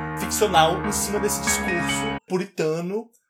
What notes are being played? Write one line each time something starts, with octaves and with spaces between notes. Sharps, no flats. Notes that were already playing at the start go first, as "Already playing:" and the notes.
Already playing: D#2 D#3 A#6
D#2
D#3
C#2
C#3
C#2 G#6 C#7
A#6 D#7
C#3
C#7 F#7